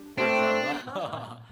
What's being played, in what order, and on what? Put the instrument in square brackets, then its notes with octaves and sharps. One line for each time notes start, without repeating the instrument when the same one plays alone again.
[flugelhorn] A3 [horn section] C4 [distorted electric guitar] D4